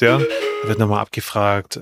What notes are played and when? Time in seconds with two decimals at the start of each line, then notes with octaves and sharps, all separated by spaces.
0.07 E4
0.18 A#4
0.30 C#5
0.41 G#4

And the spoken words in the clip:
Ja, da wird nochmal abgefragt.